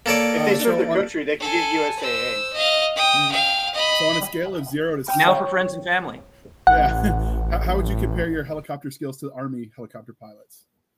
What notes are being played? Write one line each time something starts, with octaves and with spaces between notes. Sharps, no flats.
A#3 A4 C#5 D5
A4 G#5
C5 E6
D#5 F5
G5 D#6
F5 G5
D#5 B5
G5
C#5
A1 F#5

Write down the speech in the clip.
If Uh, they serve so their on- country, they could get USAA. So on a scale of zero to Now suck- for friends and family. yeah, how, how would you compare your helicopter skills to Army helicopter pilots?